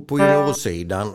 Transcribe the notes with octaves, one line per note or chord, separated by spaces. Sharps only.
G3